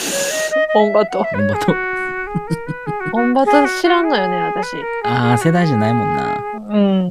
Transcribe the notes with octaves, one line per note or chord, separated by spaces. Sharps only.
C#5
D#5
D#5
D#5
E5
F#5
E5
B4
C#5
G#4
F#4
G#4
A#4
B4
G#4
F#4
F#4
G#4
F#4
F#4
G#4
B4
A#4
G#4
G#4
F#4
G#4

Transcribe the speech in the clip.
オンバト。オンバト。オンバト知らんのよね、私。ああ世代じゃないもんな。うん。